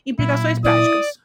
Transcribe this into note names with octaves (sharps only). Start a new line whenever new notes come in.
A#2 F#3 E4
E4 D5 D#6